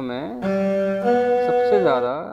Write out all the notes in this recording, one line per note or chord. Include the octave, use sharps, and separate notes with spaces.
G3
B3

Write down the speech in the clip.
में सबसे ज़्यादा